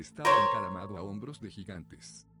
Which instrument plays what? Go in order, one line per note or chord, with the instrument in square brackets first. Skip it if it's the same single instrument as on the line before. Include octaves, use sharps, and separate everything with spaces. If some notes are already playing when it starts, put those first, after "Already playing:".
[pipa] A#4 C5 C#5